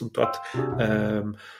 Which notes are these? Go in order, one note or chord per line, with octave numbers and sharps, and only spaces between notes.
F5 G5 C6 E6
C3 D4 F#4 G#4
C2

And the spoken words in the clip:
und dort ähm,